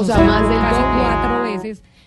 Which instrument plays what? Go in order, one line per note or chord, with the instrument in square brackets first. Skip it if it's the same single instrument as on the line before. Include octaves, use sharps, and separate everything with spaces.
[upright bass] A1 D#2 [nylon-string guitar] F#3 E4 [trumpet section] G#3